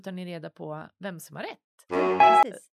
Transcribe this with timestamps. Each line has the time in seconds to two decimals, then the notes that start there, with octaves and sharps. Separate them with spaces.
1.91 F#2
2.20 E5 G#5